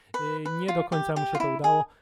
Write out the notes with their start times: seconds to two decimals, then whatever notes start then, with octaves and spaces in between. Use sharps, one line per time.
0.14 B4
0.45 B4
0.68 F4
0.92 G4
1.16 G4
1.35 F4
1.40 E4
1.64 G#4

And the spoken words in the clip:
Yy, Nie do końca mu się to udało.